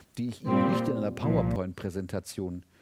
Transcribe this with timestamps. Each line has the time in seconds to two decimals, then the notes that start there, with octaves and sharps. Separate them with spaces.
0.46 A#2 G3 C4
1.21 C2 A#2 F3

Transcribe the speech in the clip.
die ich Ihnen nicht in einer PowerPoint-Präsentation